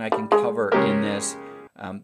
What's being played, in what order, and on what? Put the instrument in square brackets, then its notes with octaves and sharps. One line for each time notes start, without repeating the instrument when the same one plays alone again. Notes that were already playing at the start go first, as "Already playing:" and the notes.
[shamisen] G3
G#3
[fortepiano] C#3 G#3 C#4 G4 A#4 [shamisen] A#3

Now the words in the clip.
I can cover in this, um,